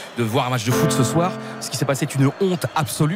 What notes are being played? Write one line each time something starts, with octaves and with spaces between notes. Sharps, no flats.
C3 A3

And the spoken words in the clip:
de voir un match de foot ce soir. Ce qui s'est passé est une honte absolue.